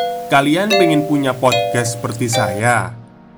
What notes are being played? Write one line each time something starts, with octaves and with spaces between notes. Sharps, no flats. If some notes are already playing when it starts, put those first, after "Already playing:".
Already playing: B4 F5
G4 D5 F5
B4 D5 F5 D#7
C5 D#5 G5